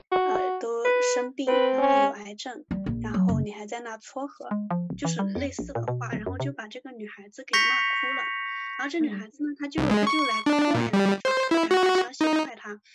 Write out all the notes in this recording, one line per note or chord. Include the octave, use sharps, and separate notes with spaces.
F#4
B4
C4 B4
C#4
G3
A#1
F#3
F#1
G#3
F3
D1
E3
G3
F2
A#1
A#2
B2
D1
F#2
C3
C#6 G6 A#6 B6 C#7 F7
C2
G#3
C#6
D4
A#2
G3
C5
E4
F#4
D#4